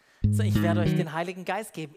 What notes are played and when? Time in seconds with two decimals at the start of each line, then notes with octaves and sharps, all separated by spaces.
0.24 G#2
0.55 G#2
0.85 D#3 F#3